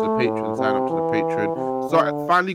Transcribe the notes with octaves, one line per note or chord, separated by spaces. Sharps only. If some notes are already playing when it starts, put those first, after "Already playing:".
Already playing: A3
A2
C3
E3
C3
D3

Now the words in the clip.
the Patreon, sign up to the Patreon. So I finally